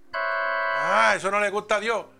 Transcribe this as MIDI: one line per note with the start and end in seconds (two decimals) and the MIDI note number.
0.14 1.10 72
0.14 1.10 73
0.14 1.10 76
0.14 1.10 83
0.14 1.10 90
0.14 1.10 91